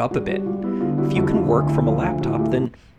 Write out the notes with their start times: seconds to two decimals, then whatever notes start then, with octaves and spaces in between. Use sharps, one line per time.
0.11 G3 F#4 G#4
0.28 G3 F#4 G#4
0.46 G3 F4
0.63 B3 E4
0.81 D3 F4
0.98 G3 E4 F#4
1.11 G4
1.16 F2 E4 F#4
1.33 D3 F4
1.51 D2 F4
1.69 D2 E4
1.86 F3 F4
2.03 D2 F4
2.21 A2 E4 F#4
2.38 A3 F4 G4